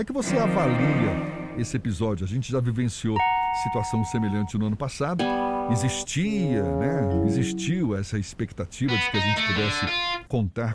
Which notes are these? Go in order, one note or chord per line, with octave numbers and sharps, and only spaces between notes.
D#3 F3 C4 D#4 D5
F#5 A#5
G3 B3 G#5
C#3
F#3 E4
B3
D#4
A3
D3
F4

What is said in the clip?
é que você avalia esse episódio? A gente já vivenciou situação semelhante no ano passado. Existia, né? Existiu essa expectativa de que a gente pudesse contar